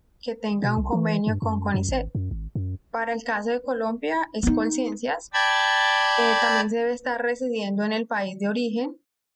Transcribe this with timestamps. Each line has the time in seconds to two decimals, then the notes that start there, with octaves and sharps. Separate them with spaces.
0.62 B2
0.77 C2
0.92 E3
1.27 G2
1.42 F#2
1.74 F#2
1.89 G#1
2.15 F#2
2.31 G#1
2.55 F#2
4.43 B3 D#4
5.34 D5 G5 A5 B5 G#6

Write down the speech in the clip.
que tenga un convenio con CONICET. Para el caso de Colombia es Colciencias. Eh, también se debe estar residiendo en el país de origen